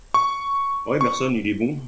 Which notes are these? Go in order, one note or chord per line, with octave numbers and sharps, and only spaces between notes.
C#6
C#6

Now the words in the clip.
ouais, Emerson, il est bon.